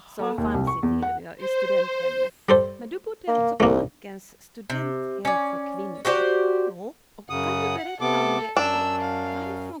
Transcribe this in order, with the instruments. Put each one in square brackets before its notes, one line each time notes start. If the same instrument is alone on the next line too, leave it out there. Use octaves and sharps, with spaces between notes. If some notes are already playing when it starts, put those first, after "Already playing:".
[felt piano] A4
D#2
C2
C#6
E2
F#5
[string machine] C5
[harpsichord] G3 A4 C5
[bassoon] A#3
[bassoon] C2 [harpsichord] A3 A#3
[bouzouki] C3
C#4 D5
F#4 G4 C5 D5
[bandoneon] F#2 C#3 D#6 [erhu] F#5
[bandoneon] C3 B3 D6 [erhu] A4
[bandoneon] F#2 [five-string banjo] D4 [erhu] E6
[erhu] F5